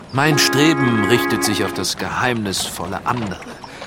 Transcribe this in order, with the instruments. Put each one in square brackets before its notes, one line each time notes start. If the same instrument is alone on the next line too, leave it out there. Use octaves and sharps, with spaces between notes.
[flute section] C#4 F4 G#4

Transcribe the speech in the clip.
Mein Streben richtet sich auf das geheimnisvolle andere.